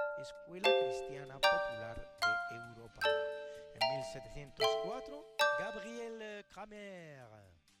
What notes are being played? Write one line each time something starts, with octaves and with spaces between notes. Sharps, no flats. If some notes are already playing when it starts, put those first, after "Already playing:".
Already playing: D5 A5 F6
G4 C5 F5 A5
D5 G5 A#5 D6 G6
F5 C6 F6
A4 D5 A5 E6 G6
E5 G5 A#5
A4 E5 G5 C6
D5 A5 D6 G6